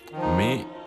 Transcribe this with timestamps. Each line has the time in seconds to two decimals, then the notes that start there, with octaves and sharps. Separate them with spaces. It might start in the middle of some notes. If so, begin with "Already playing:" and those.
0.12 D#3
0.17 F3
0.22 D#4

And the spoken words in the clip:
mais